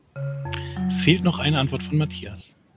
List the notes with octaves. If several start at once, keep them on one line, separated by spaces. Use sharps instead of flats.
C#3
F2
F#3
F2
F2
F#3
F2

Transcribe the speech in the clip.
Es fehlt noch eine Antwort von Matthias.